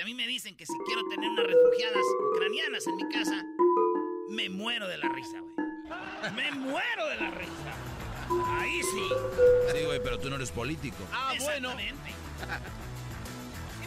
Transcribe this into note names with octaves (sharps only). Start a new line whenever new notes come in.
E4
G4
F#4
E4
D#4
E4
A#4
B4
A#4
F#4
G4
G#4
A4
E4
D#4
D#4
D#4
F4
A4
D#4
E4
D#4
E4
F4
F#4
G4
C5
C5
B4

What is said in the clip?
a mí me dicen que si quiero tener unas refugiadas ucranianas en mi casa, me muero de la risa, güey. Me muero de la risa. Ahí sí. Sí, güey, pero tú no eres político. Ah, bueno. y